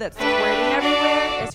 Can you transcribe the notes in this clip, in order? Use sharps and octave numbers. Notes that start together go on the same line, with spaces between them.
A3 D4 G4 B4
D4 F#4 A4 D5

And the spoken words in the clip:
that's squirting everywhere is